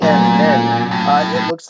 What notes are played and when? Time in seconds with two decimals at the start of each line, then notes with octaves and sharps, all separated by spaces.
0.01 A#2 F#3 A3 C#4 F#4
0.91 A2
1.35 A2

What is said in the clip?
N Men. Uh, it looks